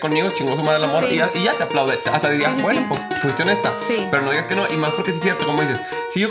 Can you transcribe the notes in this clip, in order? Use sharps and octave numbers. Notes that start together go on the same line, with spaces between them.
A#4
A#4
A#4
A#3
C#4
F#3
A#4
A#3
A#4
A#4
A#4
A#2
F#4
G#3
G#3
G#3
F#4
F#4
A#2
A#4
G#3
A#4
F#4
A#2
A#2
A#4
A#3
A#4
A#4
A#3
A#4
F#4
F#4
A#4